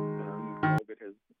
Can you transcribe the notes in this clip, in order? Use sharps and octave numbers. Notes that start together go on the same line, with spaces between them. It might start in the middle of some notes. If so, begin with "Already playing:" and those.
Already playing: D#3 G#3 D#4
D#3